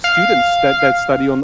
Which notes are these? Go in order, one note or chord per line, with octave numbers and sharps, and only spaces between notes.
F5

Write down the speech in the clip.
students that that study on